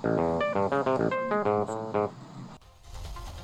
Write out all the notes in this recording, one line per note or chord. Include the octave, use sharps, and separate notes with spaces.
A1
E2
D5
G2
C#3
C3
A1
C5
G#3
G#2
A2
G#2